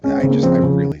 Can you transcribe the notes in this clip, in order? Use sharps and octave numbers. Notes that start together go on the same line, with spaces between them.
G#3 C#4
C4
C#3
A#3
F3 C4
C#3